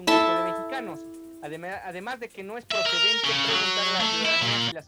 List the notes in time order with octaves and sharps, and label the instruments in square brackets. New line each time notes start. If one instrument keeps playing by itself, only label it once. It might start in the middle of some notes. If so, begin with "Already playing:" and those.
[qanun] E4 A4 E5 A5
[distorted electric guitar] E5
A#4
C#3
F#3
A3
E4
A#2